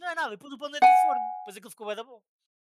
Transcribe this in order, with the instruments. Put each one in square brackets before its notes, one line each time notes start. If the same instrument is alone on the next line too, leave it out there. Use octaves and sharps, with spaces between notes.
[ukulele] F#5 G#5